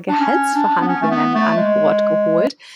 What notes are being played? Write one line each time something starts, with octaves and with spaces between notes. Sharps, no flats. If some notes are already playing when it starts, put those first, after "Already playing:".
D4
C#4
D4
B3
C#4
A3
B3
A3
G#3